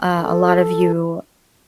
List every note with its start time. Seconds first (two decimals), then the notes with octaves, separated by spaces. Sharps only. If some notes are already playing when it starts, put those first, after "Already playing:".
0.17 A4